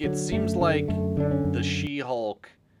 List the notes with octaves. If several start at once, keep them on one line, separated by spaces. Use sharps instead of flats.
D3 F#3
F#2 A3
D3
F#2 A3
D3 D4
C#4
F#2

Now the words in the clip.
It seems like the She-Hulk,